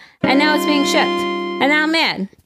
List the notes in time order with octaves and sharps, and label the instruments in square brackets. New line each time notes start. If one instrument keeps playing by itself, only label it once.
[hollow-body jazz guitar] G3 C#4 D#4 [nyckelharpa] F4 C6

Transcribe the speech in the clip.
And now it's being shipped. And now I'm mad.